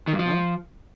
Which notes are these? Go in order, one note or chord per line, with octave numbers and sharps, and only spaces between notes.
D#3
G2
F3